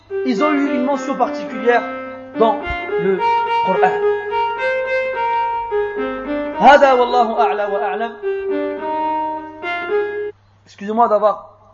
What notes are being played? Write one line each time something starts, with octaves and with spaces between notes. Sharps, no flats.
G4
F4
D4
C4
D4
C4
D4
F4
G#4
A#4
A#4
G#4
G#4
A#4
C5
C5
A#4
G#4
C4
D4
D#4
F4
G#4
G#4
G4
D4
D#4
F4
G#4